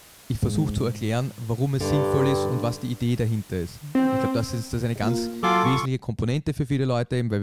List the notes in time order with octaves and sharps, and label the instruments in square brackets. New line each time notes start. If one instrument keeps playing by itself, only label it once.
[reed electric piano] G#2
[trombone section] G2 [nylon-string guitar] D3
[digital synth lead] C4
[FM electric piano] A#3 F4
[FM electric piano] F#3 G#5 C7 [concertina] F4 A4 D6
[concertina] C#6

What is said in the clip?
ich versuche zu erklären, warum es sinnvoll ist und was die Idee dahinter ist. Ich glaube, das ist, das ist eine ganz wesentliche Komponente für viele Leute, eben weil